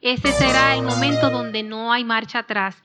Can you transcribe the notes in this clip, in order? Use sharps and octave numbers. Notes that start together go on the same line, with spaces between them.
B1 D5
A#2 D#5
A#2
A#2 F5
A#2 D#5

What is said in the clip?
Ese será el momento donde no hay marcha atrás.